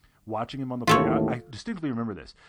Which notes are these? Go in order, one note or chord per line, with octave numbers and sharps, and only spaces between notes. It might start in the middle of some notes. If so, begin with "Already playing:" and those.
A1 D#2 A2 F4 A4 C#5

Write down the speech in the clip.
watching him on the playground. I, I distinctly remember this.